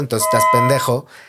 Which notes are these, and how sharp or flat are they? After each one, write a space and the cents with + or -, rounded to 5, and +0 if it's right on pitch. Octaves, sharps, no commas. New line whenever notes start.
D#5 +45 B5 +45